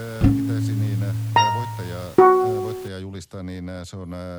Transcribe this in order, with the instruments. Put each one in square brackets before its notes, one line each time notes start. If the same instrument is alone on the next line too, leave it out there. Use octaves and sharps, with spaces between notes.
[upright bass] A2 C#4
[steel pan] A#5
F#4